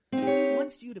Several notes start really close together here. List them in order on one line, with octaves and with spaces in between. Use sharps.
C4 D#4 G4 C#5